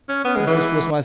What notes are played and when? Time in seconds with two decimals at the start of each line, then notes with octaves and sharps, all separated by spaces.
0.09 C#4
0.25 B3
0.36 G#3
0.47 E3